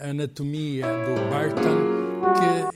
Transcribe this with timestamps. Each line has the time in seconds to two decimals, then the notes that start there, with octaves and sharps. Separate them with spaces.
0.82 E4 C#5 E5
1.16 A2 C3 G3
1.57 F#3 A#3 C#4 F4 G#4
2.23 G3 F#4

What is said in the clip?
anatomia do Burton, que,